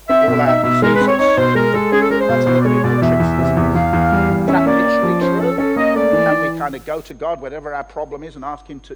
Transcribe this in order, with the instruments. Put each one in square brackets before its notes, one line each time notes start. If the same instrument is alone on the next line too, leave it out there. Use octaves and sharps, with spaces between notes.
[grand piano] C4 [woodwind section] E5
[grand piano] B2
[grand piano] D#4 [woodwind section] E5
[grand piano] B2 [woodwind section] E5
[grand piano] G#3 [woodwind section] A#4
[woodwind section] B4
[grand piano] C4
[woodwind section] C#5
[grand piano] D#4 [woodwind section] C#5
[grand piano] B2 [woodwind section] C5
[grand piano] G#3 [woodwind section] A#4
[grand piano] G#3 [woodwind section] A4
[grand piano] C#4 [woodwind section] G#4
[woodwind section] A4
[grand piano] G#3 [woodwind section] A#4
[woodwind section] C5
[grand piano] B2
B2
[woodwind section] D5
[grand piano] G#3 [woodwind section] C#5
[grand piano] B2 [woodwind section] D5
[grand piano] E2 [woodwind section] E5
[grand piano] E2
C3
E2
[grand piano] E2 [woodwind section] F5
[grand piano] E2
G3
E2
[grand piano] C#4 [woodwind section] E5
[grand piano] A#3 [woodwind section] D5
[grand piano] C#4
F3
[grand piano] C#4 [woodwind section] C5
[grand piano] C#4 [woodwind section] A4
[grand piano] C#4 [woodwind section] A4
[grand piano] A#3 [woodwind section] D#5
[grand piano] A3 [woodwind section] D5
[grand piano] E3
E3